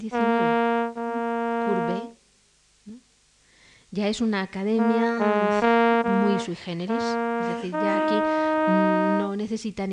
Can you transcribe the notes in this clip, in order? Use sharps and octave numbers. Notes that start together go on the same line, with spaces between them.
A#3
A#3
A#3
G#3
A#3
A#3
A#3
D#4